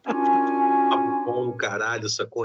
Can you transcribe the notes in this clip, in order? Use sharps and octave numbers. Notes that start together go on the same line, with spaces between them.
C#4 D4 F4 F#4 A#4 G#5